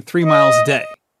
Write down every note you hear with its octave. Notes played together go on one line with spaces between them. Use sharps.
D#5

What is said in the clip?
three miles a day,